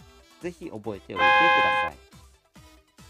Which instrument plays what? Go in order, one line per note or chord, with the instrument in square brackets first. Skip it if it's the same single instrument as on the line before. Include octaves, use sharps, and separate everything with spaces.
[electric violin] C5 G#5